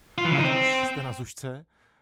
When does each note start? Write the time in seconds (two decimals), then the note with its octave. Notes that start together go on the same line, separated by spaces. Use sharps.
0.18 F4
0.25 E3
0.31 C#3
0.38 D#4
0.45 C4